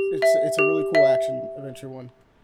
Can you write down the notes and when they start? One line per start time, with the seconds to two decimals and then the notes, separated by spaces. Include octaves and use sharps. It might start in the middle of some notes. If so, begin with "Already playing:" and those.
Already playing: G4
0.22 E5
0.59 G4
0.95 E5